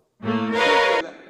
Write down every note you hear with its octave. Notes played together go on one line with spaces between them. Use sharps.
A2 A3 A#3
A#4 B4 C#5 D#5 F5